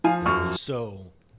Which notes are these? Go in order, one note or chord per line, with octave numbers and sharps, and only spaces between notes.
F3 F5 G#5
F#2 C#6 F6